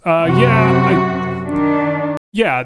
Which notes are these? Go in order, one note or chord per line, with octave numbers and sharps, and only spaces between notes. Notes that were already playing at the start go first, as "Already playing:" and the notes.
F#2 C3 F#4
D#3 D4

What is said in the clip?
Uh, yeah, I. Yeah,